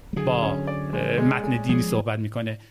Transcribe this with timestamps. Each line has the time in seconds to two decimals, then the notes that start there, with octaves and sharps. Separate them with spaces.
0.13 G#3
0.16 D3 F#3 G#4
0.42 C#4
0.67 D5
0.93 G#3
1.18 G#3
1.44 G#3
1.69 F3 G#3 G#4